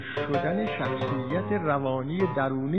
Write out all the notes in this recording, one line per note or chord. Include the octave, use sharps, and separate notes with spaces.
D3
F3
D3
C3
C3
B2
G#2
B2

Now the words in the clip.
شدن شخصیت روانی درونی